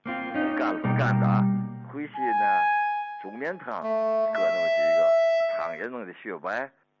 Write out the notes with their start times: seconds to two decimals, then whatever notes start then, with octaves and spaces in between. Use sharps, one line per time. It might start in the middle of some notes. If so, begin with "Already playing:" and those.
0.06 A#3 C4 F4
0.34 C#4 D#4
0.84 B2 G3 A#3
2.16 G#5
3.83 A3
4.34 E5